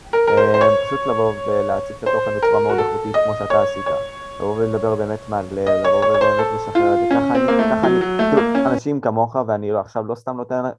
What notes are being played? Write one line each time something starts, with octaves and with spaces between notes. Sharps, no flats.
A#4
A#4
C5
C5
C#5
C5
A#4
F#4
A4
D#5
C#5
C#5
D#5
C#5
C#5
C#5
C5
A4
F4
C#4
C4
A#3
A3
F#3
F#3
A3
A#3
C#4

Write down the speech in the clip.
uh, פשוט לבוא ולהציג את התוכן בצורה מאוד איכותית כמו שאתה עשית. לבוא ולדבר באמת מהלב, לבוא ובאמת לשחרר את זה. ככה אני, ככה אני, כאילו, אנשים כמוך, ואני לא, עכשיו לא סתם נותן